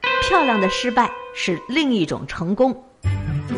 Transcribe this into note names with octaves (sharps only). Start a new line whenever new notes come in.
B4 C5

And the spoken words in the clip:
“漂亮的失败是另一种成功”。